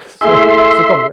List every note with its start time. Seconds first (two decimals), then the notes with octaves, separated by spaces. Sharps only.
0.21 A3 E4 G#4 E5 C6